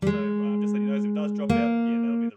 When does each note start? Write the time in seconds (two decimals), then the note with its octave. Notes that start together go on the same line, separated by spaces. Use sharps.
0.02 G3
0.07 G#3
1.49 A#3